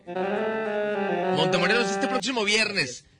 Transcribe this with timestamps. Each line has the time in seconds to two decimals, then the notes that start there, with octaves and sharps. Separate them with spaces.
0.07 F3
0.15 F#3
0.23 G3
0.31 G#3
0.38 A3
0.66 G#3
0.95 G3
1.09 F3
1.23 F#3
1.38 F#3
1.52 G3